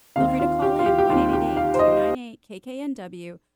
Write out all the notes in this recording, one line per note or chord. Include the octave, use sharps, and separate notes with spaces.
D#2 D#3 C4 F5
F4
G4
F4
G4
G4
D#2 D#3 C4 F4
G4
F5
C5
D#5